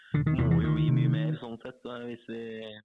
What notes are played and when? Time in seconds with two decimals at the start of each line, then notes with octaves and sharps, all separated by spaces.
0.14 E1 D3
0.26 D#3
0.38 E2 C3 E3
0.51 E3
0.63 D2 D#3
0.88 C3